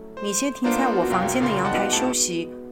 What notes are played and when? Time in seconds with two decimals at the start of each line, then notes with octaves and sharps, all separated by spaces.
0.17 C5
0.64 A#3 B3 D4 F4 A#4 C5
1.10 C2 F#2 F#3 A#4 F5 G5
1.40 A#2 C#3 F5 C6
1.64 D5 D#5 F#5 G5 A5
1.93 A2 A5 C#7 D7